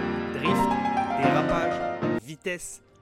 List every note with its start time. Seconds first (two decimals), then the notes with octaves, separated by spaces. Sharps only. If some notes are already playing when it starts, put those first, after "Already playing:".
Already playing: F2 D3 G3 A#3
0.45 C3 G3 A#3 C6
0.59 A#5
0.71 G#5
0.85 G#5
0.97 G5
1.10 F5
1.22 D3 F3 C4 D#4 F5
1.36 D#5
1.49 D#5
1.62 F5
1.71 D#5
1.81 F5
2.02 A#2 F3 D#4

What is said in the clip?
drift, dérapage, vitesse,